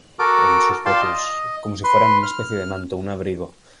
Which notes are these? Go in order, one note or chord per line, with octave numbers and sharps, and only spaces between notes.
F#4 A4 A#4 D6
F4 D5 F5 G5 A5 C6
D#5
B4 C6
F6